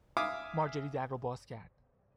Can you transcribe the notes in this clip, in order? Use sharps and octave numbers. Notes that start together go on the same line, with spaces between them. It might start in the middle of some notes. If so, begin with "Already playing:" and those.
E5 F5 G#5 D6 D#6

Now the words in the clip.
مارجری در رو باز کرد